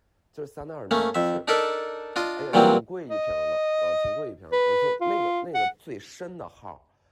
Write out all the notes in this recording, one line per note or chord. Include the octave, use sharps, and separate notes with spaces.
A3 A#3 C#4
F2 E5
D4 D#4 A4 A#4 D5 E5
D4 F4 D#5
A#2 E3 F#3 G3 A#3 C4
D#5
B4
F4
F#5